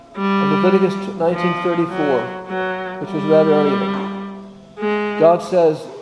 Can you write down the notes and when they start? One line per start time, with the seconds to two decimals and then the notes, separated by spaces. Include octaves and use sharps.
0.17 G3
1.33 F3
1.90 F#3
2.48 F#3
3.06 G3
4.79 G#3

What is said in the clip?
of Leviticus 19:34, which was read earlier. God says,